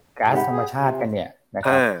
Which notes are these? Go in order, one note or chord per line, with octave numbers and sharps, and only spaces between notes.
G#2 C3
G4 F#5 B5
G#4
C3
F4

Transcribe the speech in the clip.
ก๊าซธรรมชาติกันเนี่ยนะครับ